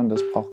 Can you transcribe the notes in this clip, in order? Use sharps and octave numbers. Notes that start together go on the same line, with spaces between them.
G4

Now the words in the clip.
und das braucht